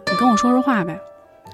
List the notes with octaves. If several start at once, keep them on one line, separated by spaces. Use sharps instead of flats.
D5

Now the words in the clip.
你跟我说说话呗。”